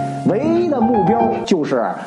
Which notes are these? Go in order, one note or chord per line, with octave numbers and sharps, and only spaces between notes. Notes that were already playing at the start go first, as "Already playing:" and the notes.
Already playing: C#3 G#3 F5
A#2 G#3
G5
G#5
G5
A#2 F3 G#3 G5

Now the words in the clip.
唯一的目标就是